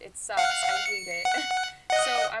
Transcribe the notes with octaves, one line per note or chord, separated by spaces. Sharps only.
F5 F#5
C#7
F#5
D#5 F#5